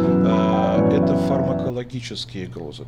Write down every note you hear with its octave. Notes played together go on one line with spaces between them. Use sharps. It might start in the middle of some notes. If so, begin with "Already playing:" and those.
Already playing: F#2 E3 B3 E4 E6
B5
G5
D5
F#2 E3 B3 E4 C#5
E5
E5